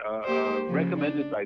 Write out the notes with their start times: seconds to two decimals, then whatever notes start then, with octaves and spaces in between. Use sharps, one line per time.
0.24 A#3 G4 C5
0.65 C#3 F3
0.99 D4